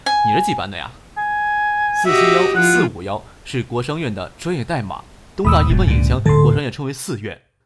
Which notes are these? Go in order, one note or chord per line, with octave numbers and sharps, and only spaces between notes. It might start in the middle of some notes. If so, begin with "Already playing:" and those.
G#5
G#5
F#4 G4 D#5 E5
F3 E4 F4 F#5
D#1 G#1 D#2 G#2 B5 D#6 E6
E1 G#2 B2 F#3
C#2 A#2 D3
D1 G#2 D3 A4 C6